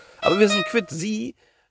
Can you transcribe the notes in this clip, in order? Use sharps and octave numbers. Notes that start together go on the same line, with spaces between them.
E5
D#5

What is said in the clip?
Aber wir sind quitt. Sie